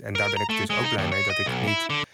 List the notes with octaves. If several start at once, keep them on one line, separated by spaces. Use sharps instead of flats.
A#4
A#5
A3
G#3
D#4
D#2
C#5
D#5
B1
E4
D3